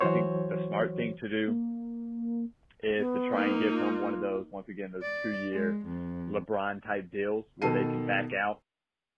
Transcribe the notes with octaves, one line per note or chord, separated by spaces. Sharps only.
E3 F#3 F#4 C5 C#5
A#3
B3
A#3 D#4
F4
D5
G#3
F2
B2 D#3 A4 A5 C7 D#7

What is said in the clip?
I think the smart thing to do is to try and give him one of those, once again, those two year LeBron type deals where they can back out,